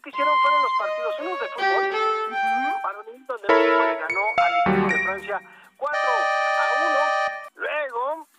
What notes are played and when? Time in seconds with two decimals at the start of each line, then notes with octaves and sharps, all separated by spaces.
0.15 C6
0.82 D#5
1.20 C#5
1.58 G4
1.93 A4
2.33 G5
3.49 E4 A4 A#4 C#5 E5 B5
4.10 C#7
4.38 F5 E6 C#7
4.66 D#2 F#3 G3
4.89 A#6 D7
5.93 D5 D#5 G5